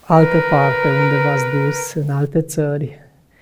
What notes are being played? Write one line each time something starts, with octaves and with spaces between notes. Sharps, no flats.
A#4 B4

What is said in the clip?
altă parte unde v-ați dus, în alte țări.